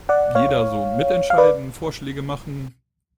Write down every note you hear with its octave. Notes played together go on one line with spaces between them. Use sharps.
D5 F#5
C#5 F5
F5
B4 D5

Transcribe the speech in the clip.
jeder so mitentscheiden, Vorschläge machen,